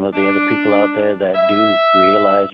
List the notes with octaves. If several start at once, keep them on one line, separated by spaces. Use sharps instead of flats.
D4
E5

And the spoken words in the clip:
know, the other people out there that do realize